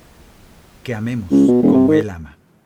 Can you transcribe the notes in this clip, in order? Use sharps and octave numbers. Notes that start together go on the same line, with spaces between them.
C#2
B2
E1
C3
D#3